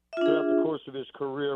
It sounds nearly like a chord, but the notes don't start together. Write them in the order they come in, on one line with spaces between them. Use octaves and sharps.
E5 F4 D4 G#4